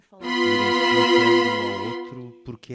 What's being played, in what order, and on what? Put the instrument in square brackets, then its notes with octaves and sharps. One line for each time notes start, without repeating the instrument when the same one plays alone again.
[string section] B3 F4 B5 C6